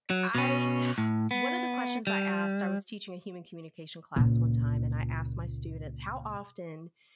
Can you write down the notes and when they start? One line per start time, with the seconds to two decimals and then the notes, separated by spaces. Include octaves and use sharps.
0.10 F#3
0.35 B2 C#4
0.98 A2
1.31 B3
2.07 G3
4.16 C#2 A#2